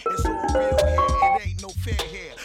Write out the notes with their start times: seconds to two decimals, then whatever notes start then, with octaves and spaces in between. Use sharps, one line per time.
0.06 A#4
0.25 D#4
0.44 D4
0.55 C5
0.78 D5
0.98 C#6
1.22 G5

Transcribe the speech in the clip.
It's all real here, it ain't no fair here.